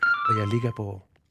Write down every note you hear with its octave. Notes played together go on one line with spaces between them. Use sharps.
F6
D6
E6
C6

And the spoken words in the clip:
og jeg ligger på